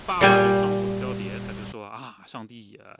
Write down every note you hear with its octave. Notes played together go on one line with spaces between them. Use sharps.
A#2 G3 G#5